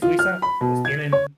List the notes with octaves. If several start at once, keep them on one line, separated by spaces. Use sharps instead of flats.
F4
F6
B5
B2
G#6
C#5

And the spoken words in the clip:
Suiza pues tienen